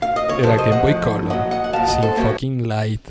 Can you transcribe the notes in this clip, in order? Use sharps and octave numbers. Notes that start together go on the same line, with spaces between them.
F5
D#5
C#5
C3 F3 A4 C5
C5 D#5
D#5 F#5
A2 F3
A#2 F#3 D#5 F#5
D#5 F#5
F#5
A#2 F#3 F5 A5
D#5 F#5
A4 C5
A2 F#3 A#3 C#4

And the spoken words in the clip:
era Game Boy Color. Sin fucking light.